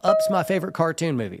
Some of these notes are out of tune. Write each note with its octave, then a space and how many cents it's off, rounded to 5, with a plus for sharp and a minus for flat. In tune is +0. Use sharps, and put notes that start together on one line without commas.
D#5 +30